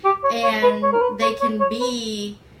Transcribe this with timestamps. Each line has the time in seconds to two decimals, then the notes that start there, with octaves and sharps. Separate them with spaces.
0.05 G4
0.24 C#5
0.43 C#5
0.63 B4
0.83 C#5
0.93 A#4
1.02 B4
1.22 C#5
1.41 C#5
1.61 C#5
1.81 B4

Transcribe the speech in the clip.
and they can be